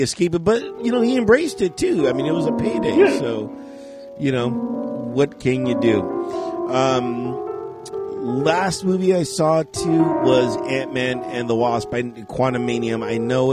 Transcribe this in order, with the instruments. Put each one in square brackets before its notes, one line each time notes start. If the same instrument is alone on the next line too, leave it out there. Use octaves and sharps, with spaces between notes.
[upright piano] G4 A4
A#4
G4 A4
F#4 G#4
F4 G4
D4 E4
C#4 D#4
B3
A#3 C4
F4
E4
D#4
D4
B3 C#4
A#3
B3
C4
C#4
C4 D4
D4
B3 C#4
F4 G4
F4 G4
E4 F#4
F4 G4
F#4
F4 G4
F#4 G#4
G4 A4
G4 A4
G4
G#4
G4 A4
F4 G4
E4 F#4
D#4 F4
D4 E4
D#4 F4
E4 F#4
F#4 G#4
F#4 G#4
G4 A4
G#4 A#4
G4 A4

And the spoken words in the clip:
escape it. But you know he embraced it too. I mean, it was a payday. Yeah. So you know what can you do? Um, last movie I saw too was Ant Man and the Wasp by Quantumania. I know